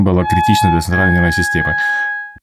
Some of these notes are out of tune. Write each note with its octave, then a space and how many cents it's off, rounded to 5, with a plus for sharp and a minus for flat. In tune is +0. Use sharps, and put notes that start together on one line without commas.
G#5 +40
G#5 -5